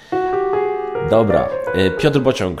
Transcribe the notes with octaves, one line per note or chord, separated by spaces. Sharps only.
F#4
G4
G#4
A#4
D5
C#5
C5
B4
A#4
G#4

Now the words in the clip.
Dobra, yy, Piotr Bociąg.